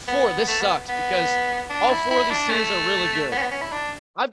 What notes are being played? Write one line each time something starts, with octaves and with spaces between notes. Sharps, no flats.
B3
A3
B3
B3
D4
E4
E4
D4
A3
B3
C#4
B3
C#4
E4
D4